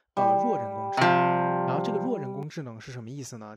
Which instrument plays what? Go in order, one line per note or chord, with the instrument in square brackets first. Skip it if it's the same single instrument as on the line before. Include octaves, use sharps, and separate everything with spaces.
[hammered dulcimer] G3
[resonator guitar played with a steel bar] C3 F3